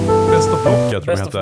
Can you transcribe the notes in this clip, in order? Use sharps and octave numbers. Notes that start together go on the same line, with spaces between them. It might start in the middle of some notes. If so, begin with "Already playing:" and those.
Already playing: G2 E3 B3
A4
A4
A4
B2 B3 D5